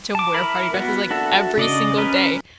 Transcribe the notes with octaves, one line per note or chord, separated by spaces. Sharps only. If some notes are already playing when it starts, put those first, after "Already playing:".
A5 D6
E4 A#4 B5
B3 F#4
D4 F#4 A4 E5
C#3 D5 D#5
C#4 A#4 B4